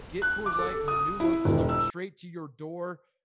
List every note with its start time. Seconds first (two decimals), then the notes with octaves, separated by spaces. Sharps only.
0.22 F#6
0.46 D6
0.59 A4
0.88 D#6
1.20 E4
1.45 E1
1.69 E6